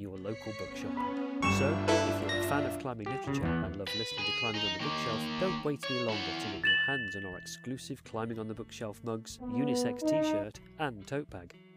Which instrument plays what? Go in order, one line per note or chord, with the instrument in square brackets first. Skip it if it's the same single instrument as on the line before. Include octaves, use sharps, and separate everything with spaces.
[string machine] C#5 B6 C#7
B3 C#4
[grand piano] B5
[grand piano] G1 G3 E7 [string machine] D4 F4 E5 [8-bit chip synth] C#6
[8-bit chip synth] E4 A4 B4
A#6
[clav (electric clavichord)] G4
C#3
E2 B3
[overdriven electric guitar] B4
G#4
D#4
D#3 A#3
C#5
E4 F#5
[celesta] A6 E7 F#7
[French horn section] B3
D#4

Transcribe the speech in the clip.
your local bookshop. So, if you're a fan of climbing literature and love listening to Climbing on the Bookshelf, don't wait any longer to get your hands on our exclusive Climbing on the Bookshelf mugs, unisex t shirt, and tote bag.